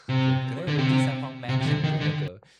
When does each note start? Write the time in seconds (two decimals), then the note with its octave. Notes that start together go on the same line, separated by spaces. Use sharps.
0.09 C3
0.67 D3
0.79 C3
1.49 C3
1.61 C3
1.66 D3
1.84 D#3
2.00 D3